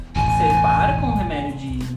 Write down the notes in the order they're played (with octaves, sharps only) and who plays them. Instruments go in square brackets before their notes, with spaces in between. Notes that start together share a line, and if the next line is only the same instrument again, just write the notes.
[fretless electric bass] E1 A1 [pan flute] G#5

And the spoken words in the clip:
você para com o remédio de